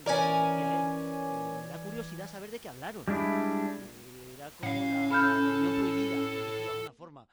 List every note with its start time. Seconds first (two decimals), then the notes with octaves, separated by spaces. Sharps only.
0.06 E3 C#4 A#4 D5 G#5
3.08 G3 G#3 D4 E4
4.63 A2 C#4 F5 F#5
5.11 A4 B5 F6 G6